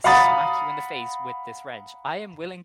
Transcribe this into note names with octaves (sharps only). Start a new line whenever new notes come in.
F5 F#5 A#5 B5 D#6 A6